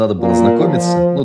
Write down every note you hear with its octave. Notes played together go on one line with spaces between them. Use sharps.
A#2 A#3
F3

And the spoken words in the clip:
надо было знакомиться, ну,